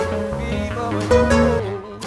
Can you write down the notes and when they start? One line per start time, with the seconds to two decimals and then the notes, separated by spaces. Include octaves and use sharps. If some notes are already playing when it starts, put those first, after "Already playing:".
Already playing: A4 C#5
0.12 G#3
0.32 C#2
0.52 G#3
0.71 G#2
0.91 G#2
1.11 D#2 B4 D#5
1.30 D#2 A4 C#5